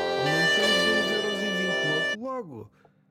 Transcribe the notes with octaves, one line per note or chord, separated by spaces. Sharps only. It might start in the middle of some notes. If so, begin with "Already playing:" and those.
Already playing: F2 G4
C3 D#3 G3 D5
F2 D5
C3 D#3 G3 D5
F2
C3 D#3 G3